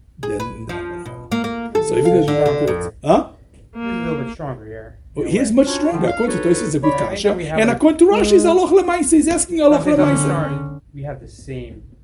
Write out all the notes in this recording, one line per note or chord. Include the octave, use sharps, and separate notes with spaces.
G#4
B4
F3
B2
A#3
A#3
A4
F5
D3
D3
F2
A#3
C#4 D4 F4 F#4 C#5
D3 D#3 F3
F5
D4 D#4 F#4 A4 B4 C#5
C#5 D5 B5
G#3
D3 C#4